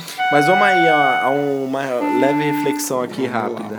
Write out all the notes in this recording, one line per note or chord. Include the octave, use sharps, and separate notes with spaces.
F#5
D4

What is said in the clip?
Mas vamos aí a, a uma leve reflexão aqui Vamos lá, rápida.